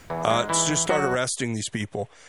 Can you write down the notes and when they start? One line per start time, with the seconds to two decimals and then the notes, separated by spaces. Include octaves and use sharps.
0.10 E2 E3
0.30 G#2 G#3
0.49 E3 E4
0.89 F#3 F#4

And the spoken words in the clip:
uh, just start arresting these people.